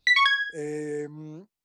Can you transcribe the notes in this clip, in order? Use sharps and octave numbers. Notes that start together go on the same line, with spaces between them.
B6
C#6
G#6